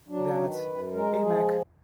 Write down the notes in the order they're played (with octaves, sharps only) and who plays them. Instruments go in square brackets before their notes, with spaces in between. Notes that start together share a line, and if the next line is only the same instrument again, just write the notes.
[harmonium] F#3 D4
D#3
B4
F#2
G#3 A#4
F3 G#4